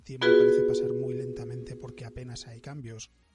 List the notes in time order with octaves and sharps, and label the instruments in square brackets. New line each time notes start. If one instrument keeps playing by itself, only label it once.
[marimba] B3 F4 F#4 G#4 B4